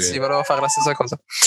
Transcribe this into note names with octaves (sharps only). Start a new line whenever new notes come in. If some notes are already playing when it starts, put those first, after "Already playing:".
C5
G5
C#5
B5
A5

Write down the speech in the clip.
sì, volevo fare la stessa cosa.